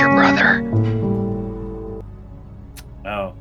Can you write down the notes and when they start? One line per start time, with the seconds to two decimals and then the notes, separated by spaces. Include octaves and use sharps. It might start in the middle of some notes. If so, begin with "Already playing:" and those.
Already playing: C#3 A#3 C#4
0.12 G3
0.42 A#3
0.72 A2
1.02 G3